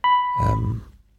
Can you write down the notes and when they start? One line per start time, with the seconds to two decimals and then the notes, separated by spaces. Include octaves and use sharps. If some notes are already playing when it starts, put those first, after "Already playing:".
0.04 B5